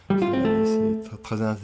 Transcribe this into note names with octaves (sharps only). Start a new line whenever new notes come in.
G3
F4
C4
A3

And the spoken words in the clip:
c'est très,